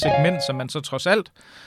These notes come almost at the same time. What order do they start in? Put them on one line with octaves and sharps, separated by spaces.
D#5 F#5 G#5 C#5 F5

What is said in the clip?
segment, som man så trods alt